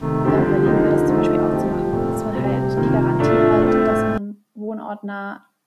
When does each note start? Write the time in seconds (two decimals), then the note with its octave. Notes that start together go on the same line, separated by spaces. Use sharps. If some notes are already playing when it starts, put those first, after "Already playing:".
Already playing: C3 D#3 A3
0.24 D3 F3 C4 G4
0.66 D3 F3 A#3 D#4 G4
1.08 D3 F3 A3 D#4
1.50 F3 C4 G4
1.92 A#2 A3 C4
2.35 C3 G3 C4
2.77 C3 D#3 A#3 F4
3.19 A2 A3 D4 F4
3.60 A2 A3 C4